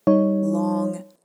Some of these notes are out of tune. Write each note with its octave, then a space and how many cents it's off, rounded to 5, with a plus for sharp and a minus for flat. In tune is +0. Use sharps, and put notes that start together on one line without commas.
G3 +0 D#4 +5 C#5 +0